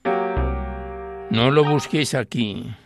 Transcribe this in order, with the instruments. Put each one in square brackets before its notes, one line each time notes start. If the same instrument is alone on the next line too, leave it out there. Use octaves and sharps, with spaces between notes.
[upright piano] F#3 A#3 G4
[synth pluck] C2
G5 A#5 D#6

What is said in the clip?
No lo busquéis aquí,